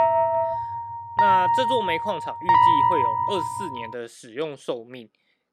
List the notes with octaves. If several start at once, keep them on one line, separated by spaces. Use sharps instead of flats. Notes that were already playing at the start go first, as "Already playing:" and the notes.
Already playing: E5 A#5
A#5
A#5
B5